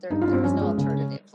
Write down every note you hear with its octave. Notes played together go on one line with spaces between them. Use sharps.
G2 D#4
F4
G2
C4
F3 C#4
G#3
C#3